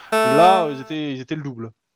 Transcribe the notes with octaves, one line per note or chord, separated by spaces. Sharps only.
A3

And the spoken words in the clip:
Là, ils étaient, ils étaient le double.